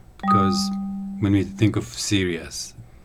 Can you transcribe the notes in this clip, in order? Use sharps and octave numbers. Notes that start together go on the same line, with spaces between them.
G3 D#6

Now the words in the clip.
Because when we think of serious,